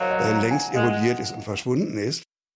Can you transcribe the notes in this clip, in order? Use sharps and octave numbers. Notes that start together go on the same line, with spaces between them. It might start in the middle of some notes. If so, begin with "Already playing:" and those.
Already playing: F#3 A#4 C5 C#5 D#5 F5
D#5 F#5
F#5 A#5
F5 G#5
G#3 D#5 F#5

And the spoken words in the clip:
äh, längst erodiert ist und verschwunden ist.